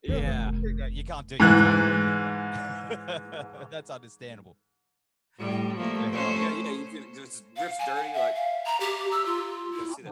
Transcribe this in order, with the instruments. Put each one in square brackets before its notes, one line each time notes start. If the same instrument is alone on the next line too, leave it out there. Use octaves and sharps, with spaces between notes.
[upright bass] F1 D#3
[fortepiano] G#2 E3 F#6
[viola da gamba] A2 G3
F3 A3 A#3
A3 C#4 C5
[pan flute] F5
G#5
F#5
E5
F5
A#5
G4
E6
F4
E4